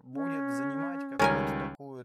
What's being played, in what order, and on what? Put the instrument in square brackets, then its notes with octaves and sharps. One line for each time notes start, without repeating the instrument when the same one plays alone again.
[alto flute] C#4
[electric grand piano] C#2 D#3 G3 [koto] C#4 A#4 G#5